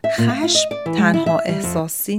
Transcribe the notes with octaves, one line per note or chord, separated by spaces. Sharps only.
E5
A#2
F5
F4
D#5
D5
E3
G#3
E4
E5
G3
F2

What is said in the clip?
خشم تنها احساسی